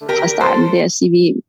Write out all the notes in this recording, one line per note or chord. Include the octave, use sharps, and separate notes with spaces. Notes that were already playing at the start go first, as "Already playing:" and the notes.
Already playing: D3 A3
G4 A#4
A4 C5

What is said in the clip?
fra starten, det er at sige, at vi,